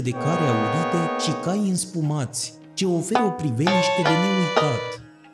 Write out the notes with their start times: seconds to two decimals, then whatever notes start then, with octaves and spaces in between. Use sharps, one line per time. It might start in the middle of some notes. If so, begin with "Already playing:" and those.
0.14 A#3 B3 G#4 C#5 D#5 G5
3.15 B3
3.67 F3 C#5 A5
4.06 D4 F4 B4 D5
4.56 A#4 D#5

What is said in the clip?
de care aurite și cai înspumați, ce oferă o priveliște de neuitat.